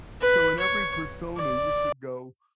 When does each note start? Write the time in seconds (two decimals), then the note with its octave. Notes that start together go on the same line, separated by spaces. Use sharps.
0.21 B4
0.59 C#5
1.38 D5